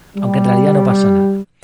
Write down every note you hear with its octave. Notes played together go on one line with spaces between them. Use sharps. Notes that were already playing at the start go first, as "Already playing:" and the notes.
G3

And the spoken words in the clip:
aunque en realidad no pasa nada.